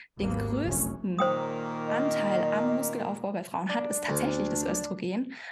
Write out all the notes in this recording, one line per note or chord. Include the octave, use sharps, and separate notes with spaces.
G#1 D#2 A#3 B3
F1 A#1 F#2 A3 C#4
A#2 D#3 A#3 C5 G5 D#6
D#5
D4
D2